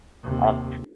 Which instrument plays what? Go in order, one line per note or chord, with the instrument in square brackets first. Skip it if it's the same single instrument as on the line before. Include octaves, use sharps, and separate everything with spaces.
[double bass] D#2 C3